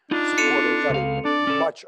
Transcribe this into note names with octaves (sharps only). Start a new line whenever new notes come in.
D4 D#4 F4
C4 A4 C#7 D#7 F7
C#2 F5
D4 D5
C#4 A4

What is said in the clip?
supporter, thought he'd been much